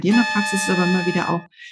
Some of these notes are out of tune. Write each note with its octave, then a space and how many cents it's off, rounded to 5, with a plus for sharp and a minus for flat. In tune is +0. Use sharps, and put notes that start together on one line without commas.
D#5 -35 A5 -30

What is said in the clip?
dir in der Praxis ist, aber immer wieder auch